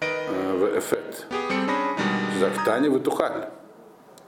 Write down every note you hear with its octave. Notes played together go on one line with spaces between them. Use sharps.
D#3 B4 D#5 A#6 D7
B3 G4 G#4
G3 C4 A4 C#7
C#4 D4 G#4 B5 A#6
B2 D#3 G3 G#3 D4 D#4
A#5 D#6 G6 G#6